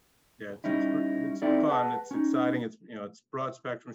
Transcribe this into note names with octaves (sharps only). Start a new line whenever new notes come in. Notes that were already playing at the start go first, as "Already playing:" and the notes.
G3 C#4 D#4 E4
C4 D#4 E4 A4 D5
G#4 B4 F#5 A5
C#4 D#4